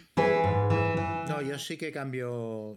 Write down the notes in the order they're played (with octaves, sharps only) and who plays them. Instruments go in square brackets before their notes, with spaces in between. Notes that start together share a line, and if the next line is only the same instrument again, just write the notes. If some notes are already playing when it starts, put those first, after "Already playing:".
[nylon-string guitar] E3 G#4 B4
G#2
E3
E3